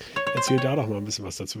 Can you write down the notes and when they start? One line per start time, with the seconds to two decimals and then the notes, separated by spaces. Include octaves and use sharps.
0.16 C#5
0.27 C#5
0.37 C5
0.47 G5
0.58 C#5